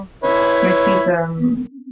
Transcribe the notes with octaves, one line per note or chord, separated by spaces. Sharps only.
E4 B4 C#5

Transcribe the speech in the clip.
Como é que se diz? Um,